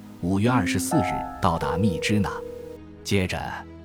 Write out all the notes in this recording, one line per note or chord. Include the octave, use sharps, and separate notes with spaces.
C4
D#5 F5 F#5 G#5 A5 E6
A#4 B4